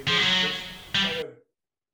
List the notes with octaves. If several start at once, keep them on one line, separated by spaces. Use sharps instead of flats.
F3
F#3
G3